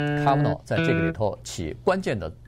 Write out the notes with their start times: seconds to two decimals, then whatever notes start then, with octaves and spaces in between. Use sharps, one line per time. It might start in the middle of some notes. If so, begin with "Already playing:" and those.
Already playing: D3
0.78 E3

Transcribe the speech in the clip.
Kavanaugh 在这个里头起关键的